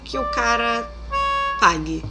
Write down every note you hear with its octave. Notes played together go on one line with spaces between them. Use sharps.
D5
C#5